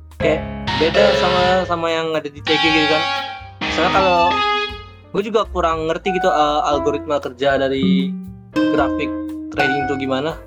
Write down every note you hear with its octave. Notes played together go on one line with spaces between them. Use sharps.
C#2 C#3 C5 E5
E3 F#4 A#5
G3 G#4 A4 C5 C#5 E5
C#4 G5
G#2 D#3
A5
G#4
F#5
E4
F#3
D#4 C5
F#5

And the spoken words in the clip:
kayak beda sama sama yang ada di TG gitu kan. Soalnya kalau gue juga kurang ngerti gitu eh, algoritma kerja dari grafik trading itu gimana.